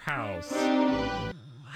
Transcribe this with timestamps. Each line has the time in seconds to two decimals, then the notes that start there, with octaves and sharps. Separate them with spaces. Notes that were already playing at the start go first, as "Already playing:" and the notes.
0.16 D4
0.48 C4 D4 D#4 G4
0.88 A1 G4 B4